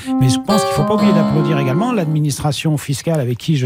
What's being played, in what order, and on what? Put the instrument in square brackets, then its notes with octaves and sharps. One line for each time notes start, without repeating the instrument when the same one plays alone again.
[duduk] C4
[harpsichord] G4 G5 [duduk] C#5
[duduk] G#3
[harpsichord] C#2 E3
[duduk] F4